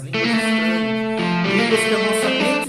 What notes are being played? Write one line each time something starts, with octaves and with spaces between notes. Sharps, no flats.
A3
A#3
A3
F3
G3
A#3
A3
C4
D4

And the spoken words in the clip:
línguas estranhas, línguas que a nossa mente